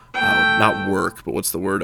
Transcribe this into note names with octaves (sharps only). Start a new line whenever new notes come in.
A3 G5